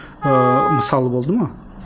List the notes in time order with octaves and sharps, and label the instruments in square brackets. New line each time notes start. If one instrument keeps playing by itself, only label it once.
[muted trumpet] G#4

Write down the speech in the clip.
ә, мысалы болды ма?